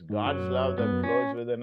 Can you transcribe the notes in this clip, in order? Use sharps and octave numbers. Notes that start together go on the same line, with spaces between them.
G#2
F#2 F#3
G#2 B3
F#2
C#4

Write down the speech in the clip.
God's love that flows within